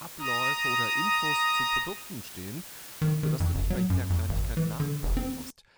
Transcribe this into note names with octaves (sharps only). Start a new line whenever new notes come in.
A#5 D#6
D#3
D#3
F2
G1
F#3
F#2
F2
G#1
E3
D3
F1
C4